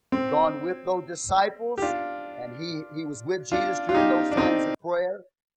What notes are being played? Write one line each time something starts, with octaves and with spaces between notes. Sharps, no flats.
C4
G4
D4 F4
D4 F4
F4
D#4 G4
D4
C4 D#4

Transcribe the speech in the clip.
gone with those disciples and he, he was with Jesus during those times of prayer.